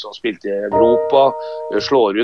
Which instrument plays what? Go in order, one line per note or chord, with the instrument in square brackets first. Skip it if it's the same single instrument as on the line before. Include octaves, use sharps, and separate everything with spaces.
[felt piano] A#4 D#5 A#5